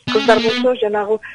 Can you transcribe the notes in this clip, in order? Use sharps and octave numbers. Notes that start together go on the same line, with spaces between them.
B3
C#4
B3
A#3
B3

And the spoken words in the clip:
Кыздар болсо жанагы